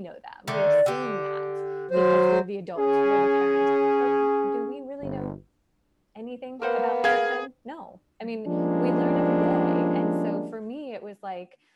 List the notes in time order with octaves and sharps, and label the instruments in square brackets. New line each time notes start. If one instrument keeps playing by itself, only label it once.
[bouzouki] D3 D#3 A3
D3 G4
[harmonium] F#3 C5
[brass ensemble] C#4 G#4
G1
[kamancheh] A#3 B3 [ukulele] A#4 C5 F#5
[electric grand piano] G#4 G#6 [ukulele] A#4 F5
[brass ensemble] F3 G3 G#3 A#3 C#4 D4